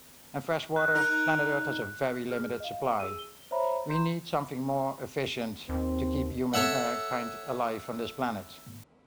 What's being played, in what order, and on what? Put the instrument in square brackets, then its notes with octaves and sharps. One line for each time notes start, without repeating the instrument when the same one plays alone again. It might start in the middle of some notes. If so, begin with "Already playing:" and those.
[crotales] F#6
[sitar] D#4 A#4
[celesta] G#4 F6
D#5 F5
G#4 E6 D#7
G7
C5 C#5 E5 A#5 B5
A#5 C6 G6 E7
[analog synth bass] D#2 [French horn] C4
[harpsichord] A4 C#5 E5 F#5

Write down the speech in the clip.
And fresh water, planet Earth has a very limited supply. We need something more efficient to keep humankind alive on this planet.